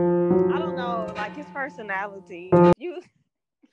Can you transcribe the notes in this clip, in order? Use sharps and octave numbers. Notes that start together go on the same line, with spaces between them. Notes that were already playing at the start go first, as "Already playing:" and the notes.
Already playing: F3
F#3
F3